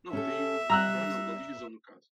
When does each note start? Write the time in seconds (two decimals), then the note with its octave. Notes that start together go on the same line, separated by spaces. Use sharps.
0.13 C#4 G4 A4 E5
0.70 G3 A#5 E6 F#6